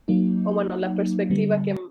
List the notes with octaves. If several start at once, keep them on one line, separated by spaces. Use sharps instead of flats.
F#3 A#3 D#4
D3 G3 B3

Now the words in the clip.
o bueno, la perspectiva que,